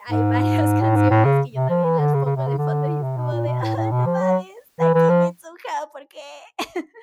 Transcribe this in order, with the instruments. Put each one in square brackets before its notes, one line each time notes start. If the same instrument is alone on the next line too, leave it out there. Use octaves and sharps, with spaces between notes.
[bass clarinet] G#2
A2
G#2
A2
C#3
C3
F3
E3
D3
C#3
C#3
C3
C#3
D3
C3
B2
A#2
B2
A2
A2
B2
F3
F#3
E3
E3
F3